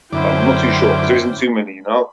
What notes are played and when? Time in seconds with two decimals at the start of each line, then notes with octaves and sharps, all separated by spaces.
0.13 F#2 D3 C#4 E4 C5 G5 D6